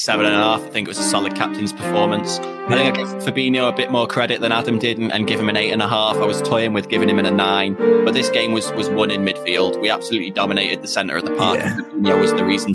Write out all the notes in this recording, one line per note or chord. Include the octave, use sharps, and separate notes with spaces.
D3 F3 C4 D#4
G3 D4 D#4
D#4
F3 C4 F4
G4
G3 C4
G3 C4
D#3 A3 C4 A4
D3 G3 C4 A#4
D3 G3 C4
F3 A3 C4 A4
A4
D3 G3 A#3 D4 A#4
C5
D3 A3 C4 D5
D5
F3 C4 A#4
D#3 A3 C4
D#3 A#3 D4
D#3 G3 A#3 D4 A4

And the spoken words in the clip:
7.5. I think it was a solid captain's performance. I think I give Fabinho a bit more credit than Adam did and, and give him an 8.5. I was toying with giving him an, a 9. But this game was was won in midfield. We absolutely dominated the centre of the park. Yeah. And Fabinho was the reason